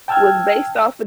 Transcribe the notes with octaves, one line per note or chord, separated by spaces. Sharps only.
G5 A5 E6 F6 G#6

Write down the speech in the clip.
was based off of